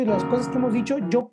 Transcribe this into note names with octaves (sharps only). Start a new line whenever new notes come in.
E1 D#2 C#3 F#3 A#4
E3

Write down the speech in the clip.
y las cosas que hemos dicho, yo